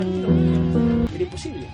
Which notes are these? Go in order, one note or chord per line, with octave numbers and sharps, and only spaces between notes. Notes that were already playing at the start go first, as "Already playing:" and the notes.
Already playing: F#3
E2
A#3